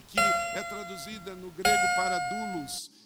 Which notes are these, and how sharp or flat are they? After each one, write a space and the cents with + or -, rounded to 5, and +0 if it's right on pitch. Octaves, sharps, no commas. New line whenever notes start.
F5 -35
F5 +40